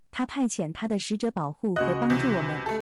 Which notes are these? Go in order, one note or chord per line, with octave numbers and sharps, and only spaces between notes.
C#2 F#4 D#5 F#6
C3 E3
A3 A4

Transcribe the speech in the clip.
他派遣他的使者保护和帮助我们。